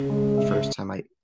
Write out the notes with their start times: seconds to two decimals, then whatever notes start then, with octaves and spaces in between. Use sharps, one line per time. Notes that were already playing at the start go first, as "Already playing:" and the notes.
Already playing: C#3
0.10 G#3
0.37 C#3 E5